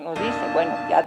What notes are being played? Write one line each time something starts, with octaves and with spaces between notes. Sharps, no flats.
F#1 B1 F2 D3 A#3 D#5 A5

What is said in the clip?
nos dice, bueno, ya